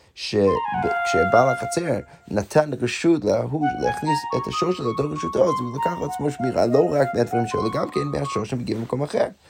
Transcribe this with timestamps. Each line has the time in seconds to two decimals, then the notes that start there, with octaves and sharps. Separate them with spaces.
0.47 C6
0.56 A#5
0.65 G#5
0.74 F#5
0.83 F5
3.61 F#5
3.84 G#5
4.07 A#5
4.30 C#6
4.53 D#6
4.85 C#6
5.16 C#6
5.47 C6
5.78 A#5
6.08 F#5
6.39 F5
6.70 D#5
7.01 F5
7.31 F#5
7.51 C6
7.62 C#6
7.94 D#6
8.25 C#6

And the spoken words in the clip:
שכשבעל החצר נתן רשות להוא להכניס את השור שלו לתוך רשותו, אז הוא לקח על עצמו שמירה לא רק מהדברים שלו, אלא גם כן מהשור שמגיע ממקום אחר.